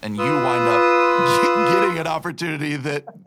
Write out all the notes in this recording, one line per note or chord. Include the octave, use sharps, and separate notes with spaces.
F4 B4 D#6 E6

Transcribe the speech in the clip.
And you wind up get, getting an opportunity that